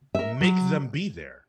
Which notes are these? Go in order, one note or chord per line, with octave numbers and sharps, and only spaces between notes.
A#4 E5
F#3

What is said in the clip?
make them be there.